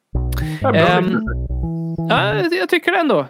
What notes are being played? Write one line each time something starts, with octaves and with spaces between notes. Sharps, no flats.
B1
D#3
G#2
E3
A3
B1
B1
E3
E3
C3
D3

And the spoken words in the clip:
Ja, bra, um, ja, jag tycker det ändå.